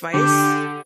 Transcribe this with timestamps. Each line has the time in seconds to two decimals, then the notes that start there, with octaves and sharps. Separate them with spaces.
0.14 D3 G4